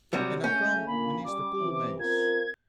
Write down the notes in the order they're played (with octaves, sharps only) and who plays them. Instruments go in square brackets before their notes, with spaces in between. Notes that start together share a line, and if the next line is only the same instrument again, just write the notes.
[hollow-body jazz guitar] C3 F#3 G3 [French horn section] G4 C#5
[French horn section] C#3 G#3 A3 [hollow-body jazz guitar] C#4 [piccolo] G6
[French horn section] A#2 D3 A#3 [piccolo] B5
[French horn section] G3 [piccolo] D6
[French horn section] C3 E3
[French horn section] C4 F4 A#4 [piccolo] G#6